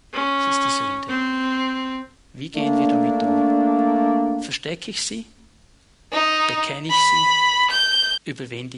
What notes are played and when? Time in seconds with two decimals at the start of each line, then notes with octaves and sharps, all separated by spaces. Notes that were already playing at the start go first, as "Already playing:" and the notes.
0.13 C#4
1.08 C4
2.56 A3 A#3 D4
6.12 D#4
6.90 B5
7.70 G6